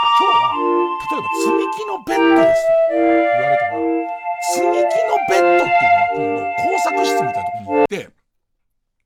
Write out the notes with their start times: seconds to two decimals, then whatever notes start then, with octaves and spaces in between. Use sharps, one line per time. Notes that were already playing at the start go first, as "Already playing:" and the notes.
Already playing: A#5 D6
0.49 D4 F4 A#4 A5 C6
1.30 E4 G4 A#4
2.09 E4 G4 A#4 G5 A#5
2.35 E5
2.62 E5
2.88 E4 A#4 D5 F5
3.68 E4 A#4 F5 A5
4.48 F4 C5
4.74 D5
4.87 E5
5.00 F5
5.14 G5
5.27 F4 C5 F5 A5
6.06 D4 G4 A#4 F5 A5
6.86 D4 G4 A#4
7.66 D4 A4 C5 F5 A5